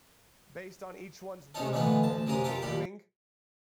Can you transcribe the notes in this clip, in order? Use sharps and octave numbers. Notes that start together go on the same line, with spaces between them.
C3 G#3 C#4 D#4 A4
A#2 D3 E3 G#3 A3 B3
D2 A5
F#2 C3 G#3 A#3 A#5 D#6
F4 G4 A4 A#4
A#1 D#2 G3 G4 B5